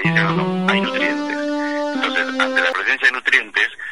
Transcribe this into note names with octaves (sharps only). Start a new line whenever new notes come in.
E3
E3
F#3
G3
C4
D4
C4